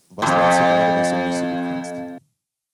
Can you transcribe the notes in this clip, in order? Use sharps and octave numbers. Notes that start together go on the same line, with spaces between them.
F2 A2